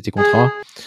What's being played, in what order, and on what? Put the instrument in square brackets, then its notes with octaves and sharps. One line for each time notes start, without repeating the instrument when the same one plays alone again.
[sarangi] G#4